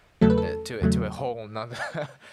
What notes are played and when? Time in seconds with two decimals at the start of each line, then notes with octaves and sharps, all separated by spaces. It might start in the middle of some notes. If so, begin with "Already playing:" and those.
0.21 E2 C#3 F#3 A3 A4
0.30 B4
0.38 A4
0.81 E2 C#3 F#3 A3